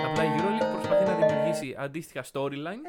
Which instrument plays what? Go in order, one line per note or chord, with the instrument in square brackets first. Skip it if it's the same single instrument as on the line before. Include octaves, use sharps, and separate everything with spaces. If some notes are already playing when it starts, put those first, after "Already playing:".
Already playing: [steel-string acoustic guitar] D#3 [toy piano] A#4
[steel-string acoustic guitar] A3
D#3
[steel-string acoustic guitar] D#4 [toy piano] C5
[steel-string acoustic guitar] D#3
[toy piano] D5
[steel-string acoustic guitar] A3
[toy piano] D#5
[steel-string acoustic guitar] D#3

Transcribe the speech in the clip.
Απλά η EuroLeague προσπαθεί να δημιουργήσει αντίστοιχα storylines.